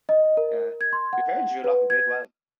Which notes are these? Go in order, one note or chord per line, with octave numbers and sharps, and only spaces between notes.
D#5
A#4
G#6
C6
F#5
B4
G#6